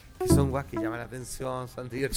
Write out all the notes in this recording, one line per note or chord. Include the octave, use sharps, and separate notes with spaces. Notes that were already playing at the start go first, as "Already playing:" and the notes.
F#4
E2 C#3 F#3 C#4 E4
E4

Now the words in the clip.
que son guas que llaman la atención, son divertidas.